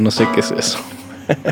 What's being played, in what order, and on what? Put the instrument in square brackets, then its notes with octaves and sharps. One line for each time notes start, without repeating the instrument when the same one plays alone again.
[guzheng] A#3 C#4 E4 G#4 B4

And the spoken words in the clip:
no sé qué es eso.